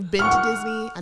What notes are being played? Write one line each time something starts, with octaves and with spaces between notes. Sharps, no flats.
F#5 C#6 F6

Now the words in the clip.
been to Disney? I